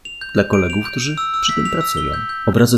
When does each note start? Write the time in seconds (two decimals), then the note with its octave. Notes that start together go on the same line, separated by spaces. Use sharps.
0.05 F7
0.21 G6
0.37 G6
0.53 D7
0.70 F7
0.85 G6
1.02 F7
1.18 E6
1.34 E6
1.49 B6
1.65 F7
1.81 E6
1.97 G7
2.14 G6
2.29 G6